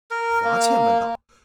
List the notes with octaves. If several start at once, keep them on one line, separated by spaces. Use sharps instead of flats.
A#4
A#3